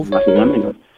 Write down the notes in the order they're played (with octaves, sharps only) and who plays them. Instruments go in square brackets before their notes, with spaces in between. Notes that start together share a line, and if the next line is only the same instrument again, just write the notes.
[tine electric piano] C#5
A#4
B4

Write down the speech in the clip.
Uf. más y nada menos.